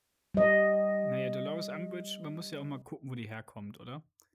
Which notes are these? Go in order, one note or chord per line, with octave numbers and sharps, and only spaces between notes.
G3 D#5